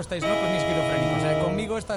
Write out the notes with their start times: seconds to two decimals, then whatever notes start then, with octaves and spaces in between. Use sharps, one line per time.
0.23 A#3 C#4 E4 G#4 D#5
0.94 D#3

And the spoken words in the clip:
estáis locos ni esquizofrénicos. O sea, conmigo está,